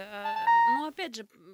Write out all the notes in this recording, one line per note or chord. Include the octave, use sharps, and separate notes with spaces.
A5
A5
A#5